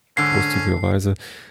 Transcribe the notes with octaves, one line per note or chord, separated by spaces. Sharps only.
G#2 D3 C#4 C7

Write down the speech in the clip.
großzügigerweise